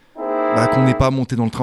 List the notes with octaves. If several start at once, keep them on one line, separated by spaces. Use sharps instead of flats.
A#3 C4 D#4 E4 G#4 C5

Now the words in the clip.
bah, qu'on n'est pas monté dans le train.